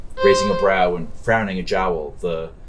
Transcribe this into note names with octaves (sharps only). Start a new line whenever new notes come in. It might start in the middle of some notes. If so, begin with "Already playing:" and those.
C5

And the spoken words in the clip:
Raising a brow and frowning a jowl, the